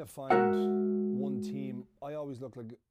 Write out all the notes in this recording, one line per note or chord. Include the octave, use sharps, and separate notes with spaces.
G#3 F#4 A#4 E5 F#5